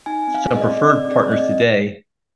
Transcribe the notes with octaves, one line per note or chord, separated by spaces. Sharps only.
D#4 G#5
C4
F5
G#4
D#5
D5
C4
C4 D5
G#4 D5
C4 D#5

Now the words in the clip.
some preferred partners today,